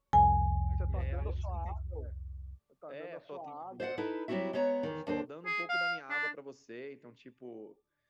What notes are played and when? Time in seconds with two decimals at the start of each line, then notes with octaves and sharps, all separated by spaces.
0.13 C2 F2 G#5
3.80 C5 D5 E5 F#5
3.98 D#4 E4 A4 B4
4.28 F#3 G3 C4 E4 F#4 E5
4.53 G#3 B3 C#5 A5 A#5
4.83 E2 D#3
5.07 D#2 D4 A4 C5
5.46 G#4
5.69 F5
6.10 D4